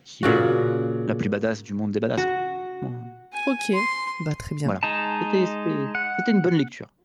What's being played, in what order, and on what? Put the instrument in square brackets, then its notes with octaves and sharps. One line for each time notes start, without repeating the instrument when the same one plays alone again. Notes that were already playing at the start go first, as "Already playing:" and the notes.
[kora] A#2 C#3 F#4
[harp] F#4
[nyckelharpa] G#5
C6
[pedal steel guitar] G#3 D#4 A5
F#5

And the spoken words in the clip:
qui est euh, la plus badass du monde des badass. Bon, Ok. Bah, très bien. Voilà. C'était c'était c'était une bonne lecture.